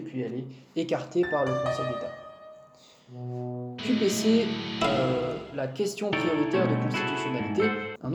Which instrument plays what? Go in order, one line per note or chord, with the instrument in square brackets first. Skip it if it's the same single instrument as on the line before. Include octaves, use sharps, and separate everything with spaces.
[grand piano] A6
D5
D#5
[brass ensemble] B2
[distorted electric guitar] A2 F#3 [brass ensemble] G#3 A3
[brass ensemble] C2 D#3 [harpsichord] E4 F5
[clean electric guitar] D#4 E4 A4 C#5 D5 G5
B2 D3 G3 A3 C4 C#4
E4 F#4 G#4 A4
G#2
A4 C5 F#5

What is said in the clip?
puis elle est écartée par le Conseil d'État. QPC, la question prioritaire de constitutionnalité, un